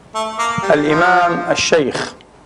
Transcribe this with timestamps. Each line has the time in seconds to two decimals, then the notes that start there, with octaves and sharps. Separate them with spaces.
0.15 A3
0.39 A#3
0.62 G3
0.87 F3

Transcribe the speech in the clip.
الإمام الشيخ